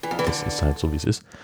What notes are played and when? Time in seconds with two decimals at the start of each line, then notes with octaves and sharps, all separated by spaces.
0.03 E3
0.11 F2
0.19 E3
0.27 D3